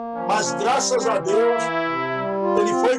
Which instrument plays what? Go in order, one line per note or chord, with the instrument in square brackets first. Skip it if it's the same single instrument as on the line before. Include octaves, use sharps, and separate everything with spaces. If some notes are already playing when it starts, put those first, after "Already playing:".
Already playing: [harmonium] A#3
[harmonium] F3 [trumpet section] C#4
[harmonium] A#3 [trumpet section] C#4
[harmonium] G3 [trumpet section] C4
[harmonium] E3 [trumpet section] C4
[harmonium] A#3 [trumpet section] E4
[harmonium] E3
C3
G3
F4
C4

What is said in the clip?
mas graças a Deus ele foi